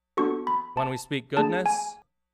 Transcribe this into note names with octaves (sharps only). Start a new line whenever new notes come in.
B3 D4 F#4 A4 C#6
B5
A5
A3 D4 G#4 A5
G#5